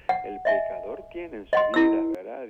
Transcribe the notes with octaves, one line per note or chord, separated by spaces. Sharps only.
F#5
D#5 E5 G#5
D#5 F#5 C6
E4 E6